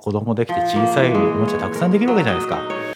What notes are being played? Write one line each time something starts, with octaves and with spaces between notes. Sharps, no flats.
F3
A#3
E3
G#3
C#5
A#4
F#3
D#5
D#4
C#5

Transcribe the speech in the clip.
子供できて小さいおもちゃたくさんできるわけじゃないですか